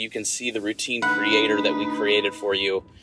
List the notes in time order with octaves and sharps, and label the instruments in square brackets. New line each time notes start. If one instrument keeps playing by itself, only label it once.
[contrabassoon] D2 [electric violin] D#4 B4 [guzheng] F#5 [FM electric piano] B5